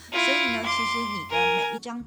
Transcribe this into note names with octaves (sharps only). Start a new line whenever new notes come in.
E4 F4
C6 D6
A#4 G#5